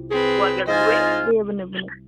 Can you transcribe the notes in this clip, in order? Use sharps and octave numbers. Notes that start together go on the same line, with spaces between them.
C4 G#4 B4
G#3 D#4 F4 C5 D#5 G#5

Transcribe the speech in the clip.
keluarga gue. Iya bener-bener.